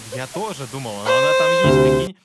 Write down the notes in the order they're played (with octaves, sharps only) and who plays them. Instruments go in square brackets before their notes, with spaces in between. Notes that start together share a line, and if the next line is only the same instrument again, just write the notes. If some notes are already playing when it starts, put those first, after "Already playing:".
[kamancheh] C5
[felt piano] D2 C3